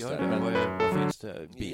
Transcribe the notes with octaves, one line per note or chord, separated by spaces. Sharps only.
F#3 C#4
F#2 B4
A4
D3 F#3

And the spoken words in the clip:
Gör det? Men, Vad, är, vad finns det billigt?